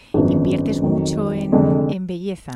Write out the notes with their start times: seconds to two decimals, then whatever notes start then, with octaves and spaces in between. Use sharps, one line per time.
0.14 G#1 F#2 F3 B3 D4
0.83 F2 D#3 F#3
1.52 F1 F2 D3 G#3